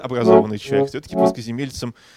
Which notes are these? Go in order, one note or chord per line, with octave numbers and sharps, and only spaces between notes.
F#3 A3 C#4
C#3
F#3 A3 C#4